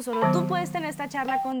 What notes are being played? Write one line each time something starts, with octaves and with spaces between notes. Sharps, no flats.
B5
D#3 F#3 B3 A5
G5